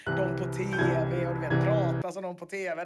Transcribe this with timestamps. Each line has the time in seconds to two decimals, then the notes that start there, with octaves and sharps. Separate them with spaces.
0.06 C2 C3 E3 F#6
0.73 G6
0.78 C2 C3 E3 G#6
1.50 C2 C3 E3 G#6